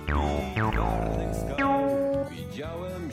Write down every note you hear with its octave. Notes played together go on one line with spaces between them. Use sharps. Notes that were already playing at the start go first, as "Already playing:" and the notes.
D2
A2
A1
C#4